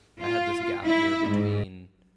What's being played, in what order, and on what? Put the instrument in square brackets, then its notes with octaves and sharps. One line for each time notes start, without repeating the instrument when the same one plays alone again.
[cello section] F4
E4
G#2